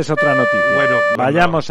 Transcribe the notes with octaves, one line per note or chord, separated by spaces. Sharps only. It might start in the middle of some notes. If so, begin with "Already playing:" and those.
D5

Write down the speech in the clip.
es otra noticia. Bueno, vayamos